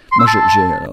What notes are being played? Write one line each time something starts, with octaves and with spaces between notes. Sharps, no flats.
C6
E6
A5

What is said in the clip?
Moi, j'ai